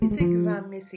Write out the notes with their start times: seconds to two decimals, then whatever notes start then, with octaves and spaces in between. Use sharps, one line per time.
0.02 A3
0.11 G#3
0.20 F3